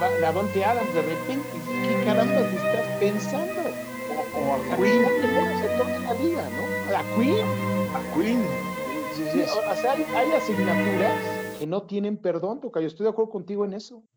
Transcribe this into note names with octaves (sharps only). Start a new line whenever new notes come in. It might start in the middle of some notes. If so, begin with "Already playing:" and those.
Already playing: G2 F#3 A3 B4
C5
B2 F#3 B3 D#4
B2 G3 B3 C5
D#5
C3 E3 G3 D#4 D#5
D#5
B2 A3 E4
C5
E2 C3 E3 A3 C4
B4
F#2 F#3 B3 E4 A4
D#5
G2 F#3 A3 D#4 C5
B4
A2 G3 D#4 C5
E2 D#3 F#3
C5
D#3 A3 D#4
D#5
D#3 A3 D#4
C5
A2 E3 G3 D#4 B4
A4